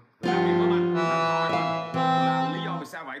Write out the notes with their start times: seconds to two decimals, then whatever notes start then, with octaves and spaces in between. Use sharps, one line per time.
0.23 G2 F3 F4 F#5
0.91 E3
1.49 E3 E5 F5
1.94 E3 C4